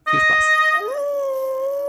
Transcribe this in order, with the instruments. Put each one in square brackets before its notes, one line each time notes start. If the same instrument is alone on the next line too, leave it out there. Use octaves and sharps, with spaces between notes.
[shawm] D#5